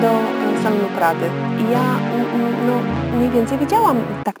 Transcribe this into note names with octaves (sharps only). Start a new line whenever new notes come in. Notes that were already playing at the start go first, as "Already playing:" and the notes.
Already playing: E3 A#3 C#4 F#4
C#3 F#3 A#3
D3 G3 A#3
E2 C#3 E3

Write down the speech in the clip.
do e, salonu Prady i ja no, mniej więcej wiedziałam, tak